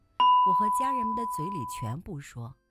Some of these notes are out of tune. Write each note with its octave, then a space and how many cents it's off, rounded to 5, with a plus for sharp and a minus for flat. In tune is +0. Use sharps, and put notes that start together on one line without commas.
B5 +15